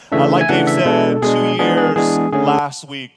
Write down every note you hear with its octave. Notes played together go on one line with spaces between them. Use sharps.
C#3 E3 A3 D4 E5
G#5
C#3 E3 A3 D4 F#5
E5
B2 G#3 D4 A4
B2 G#3 D4 G#4
E3 G#3 B3 D4 G#4
G#4
E3 G#3 B3 D4 G#4
D3 A3 C#4 G#4